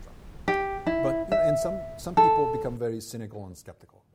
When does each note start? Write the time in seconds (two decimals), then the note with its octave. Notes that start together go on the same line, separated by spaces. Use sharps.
0.48 G4
0.87 E4
1.32 E5
2.17 A4